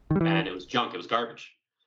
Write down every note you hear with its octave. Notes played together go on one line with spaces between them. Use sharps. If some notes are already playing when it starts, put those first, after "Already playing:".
D#3
G3
E3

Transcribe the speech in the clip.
and it was junk, it was garbage.